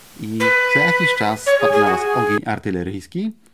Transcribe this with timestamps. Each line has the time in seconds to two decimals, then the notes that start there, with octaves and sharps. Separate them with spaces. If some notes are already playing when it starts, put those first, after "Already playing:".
0.40 B4
1.46 C#5
1.60 G#4
1.72 G#4
1.87 F#4
2.00 G#4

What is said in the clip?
i co jakiś czas spada na was ogień artyleryjski